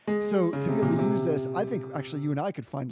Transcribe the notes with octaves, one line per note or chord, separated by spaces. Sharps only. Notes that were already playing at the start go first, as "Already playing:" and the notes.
G#3
C#3
C3
A#2
C3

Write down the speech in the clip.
So to be able to use this, I think actually you and I could find